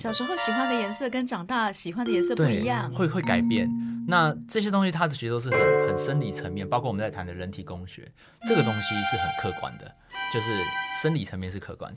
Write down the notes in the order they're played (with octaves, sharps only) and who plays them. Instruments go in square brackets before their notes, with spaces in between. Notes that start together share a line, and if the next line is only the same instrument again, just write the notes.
[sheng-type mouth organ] D5
D5 F5 A#5 B5
[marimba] F4
B2
A#3
[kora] D3 F#4 C5
[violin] F5 G5
[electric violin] G5 B5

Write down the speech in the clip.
小时候喜欢的颜色跟长大喜欢的颜色不一样，会会改变。那这些东西它其实都是很很生理层面，包括我们在谈的人体工学，这个东西是很客观的，就是生理层面是客观。